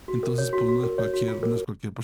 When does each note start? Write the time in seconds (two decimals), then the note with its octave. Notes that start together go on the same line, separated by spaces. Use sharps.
0.08 F#4
0.23 A#4
0.38 C#5
0.53 F#4
0.68 F#4
0.83 A#4
0.98 C#5
1.13 F#4
1.28 F4
1.43 A#4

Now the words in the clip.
Entonces, pues no es cualquier, no es cualquier por.